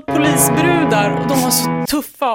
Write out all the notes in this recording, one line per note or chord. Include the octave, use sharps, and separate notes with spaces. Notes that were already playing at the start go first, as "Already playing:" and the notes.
C#3
E3
C#3
C#3
C#3
E3
B3
B3
E3
B3
E3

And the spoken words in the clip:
polisbrudar och de var så tuffa